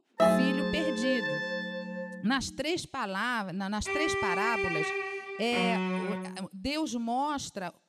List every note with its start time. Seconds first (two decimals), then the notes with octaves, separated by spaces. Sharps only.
0.20 F#3 A3 D#4 G#4 C5 E5 A5
3.85 G4
5.52 F#3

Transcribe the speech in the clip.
filho perdido. Nas três palavras, nas três parábolas, é, Deus mostra